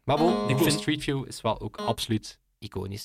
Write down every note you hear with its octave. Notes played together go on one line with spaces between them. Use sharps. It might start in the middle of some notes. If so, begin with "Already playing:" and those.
A#3
G#2 G#3
G#3